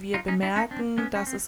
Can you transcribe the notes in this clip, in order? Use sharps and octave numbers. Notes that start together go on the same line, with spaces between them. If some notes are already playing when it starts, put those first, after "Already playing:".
D#4 F4
C#4 D#4
D4 E4
C#4 D#4
C4 D4
B3 C#4
C#4
C4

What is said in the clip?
wir bemerken, dass es